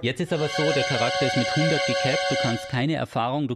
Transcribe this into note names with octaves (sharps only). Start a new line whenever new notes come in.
C#5 F#5 G6 C7